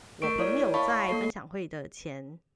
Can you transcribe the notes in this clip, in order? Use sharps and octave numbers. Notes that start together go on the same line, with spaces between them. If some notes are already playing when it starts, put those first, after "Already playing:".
A3 A#4 D#5 C#6 D7
E4 C#5 D5
D#5 F5 A5 B5 C#6
A#3 A4 C7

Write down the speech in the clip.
我朋友在分享会的前